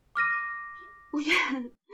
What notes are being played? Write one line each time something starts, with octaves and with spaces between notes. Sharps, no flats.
D6 F6 A#6 D#7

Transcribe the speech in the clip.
不选。